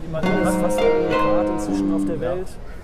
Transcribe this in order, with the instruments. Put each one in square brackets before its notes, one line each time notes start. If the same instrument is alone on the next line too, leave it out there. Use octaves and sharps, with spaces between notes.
[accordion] G#2 [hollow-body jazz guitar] F#3 F5
[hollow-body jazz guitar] A#4 F5
B4 C5 C6
[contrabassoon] G2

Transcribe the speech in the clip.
die man noch ist hat. fast ein Unikat inzwischen auf der Ja. Welt.